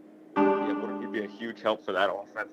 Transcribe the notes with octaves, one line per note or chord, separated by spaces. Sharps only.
G#3 D4 G4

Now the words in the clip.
Yeah, wouldn't he be a huge help for that offense?